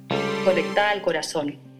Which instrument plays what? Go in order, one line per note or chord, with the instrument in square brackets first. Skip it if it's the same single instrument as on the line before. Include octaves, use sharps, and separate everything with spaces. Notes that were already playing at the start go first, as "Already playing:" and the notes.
[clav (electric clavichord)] C#2 [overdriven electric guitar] G3 [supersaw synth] A4 C6